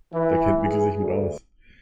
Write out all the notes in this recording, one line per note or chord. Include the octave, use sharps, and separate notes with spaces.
E3
G#4
D2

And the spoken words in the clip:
der kennt Mikkel sich mit aus.